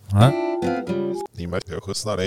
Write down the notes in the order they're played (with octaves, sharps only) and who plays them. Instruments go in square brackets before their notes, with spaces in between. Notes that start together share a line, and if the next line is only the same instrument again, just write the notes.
[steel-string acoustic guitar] D4 E4 [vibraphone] F4 G5 A5
[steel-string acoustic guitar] B3 C4 F5
[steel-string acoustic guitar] C#3 G3 [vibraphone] F4
[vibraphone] G4 G#5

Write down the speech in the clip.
Ja. Ni märker jag skjutsar det.